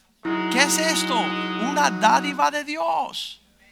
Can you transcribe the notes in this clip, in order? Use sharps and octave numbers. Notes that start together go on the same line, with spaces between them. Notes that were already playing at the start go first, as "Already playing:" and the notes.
F#3 G#3 D#4 E4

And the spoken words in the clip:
¿Qué es esto? Una dádiva de Dios.